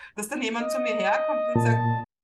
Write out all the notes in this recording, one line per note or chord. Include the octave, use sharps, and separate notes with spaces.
D#5
A#2 A5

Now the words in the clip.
dass dann jemand zu mir herkommt und sagt,